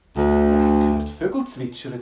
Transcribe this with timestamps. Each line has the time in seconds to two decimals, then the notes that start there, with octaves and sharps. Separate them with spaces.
0.16 D2